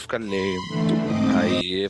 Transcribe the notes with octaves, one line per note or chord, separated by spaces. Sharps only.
B5 C6
D3 E3 A3
G#2 C4 D#5 D6 D#6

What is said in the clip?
fica lento. Aí